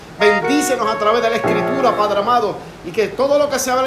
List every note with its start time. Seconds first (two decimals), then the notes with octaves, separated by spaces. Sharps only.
0.20 D#5 F5 A#5
0.42 F#4 A#4 C#7
0.84 C#5
1.44 A#1 F3 C7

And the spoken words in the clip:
Bendícenos a través de la Escritura, Padre amado, y que todo lo que se habla